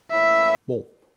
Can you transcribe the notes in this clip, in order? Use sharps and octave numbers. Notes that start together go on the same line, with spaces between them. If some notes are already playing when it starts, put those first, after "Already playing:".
A2 E3 A#3 C#4 E4 E5